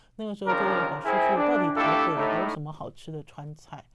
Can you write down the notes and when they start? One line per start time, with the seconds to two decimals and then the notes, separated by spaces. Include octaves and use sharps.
0.46 D#2 C#3 F3 D4 A#4
1.05 C4 E4 G#4
1.36 D4
1.76 A3 D4 E4 F4 G4 A4
2.16 A2 A3 D#4